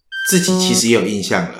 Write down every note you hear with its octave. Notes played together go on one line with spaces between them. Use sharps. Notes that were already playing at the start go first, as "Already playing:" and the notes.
G6
F#3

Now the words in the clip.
自己其实也有印象了。